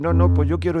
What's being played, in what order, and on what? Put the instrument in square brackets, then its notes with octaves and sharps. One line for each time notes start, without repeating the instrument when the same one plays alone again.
[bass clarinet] F2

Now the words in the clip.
no, no, pues yo quiero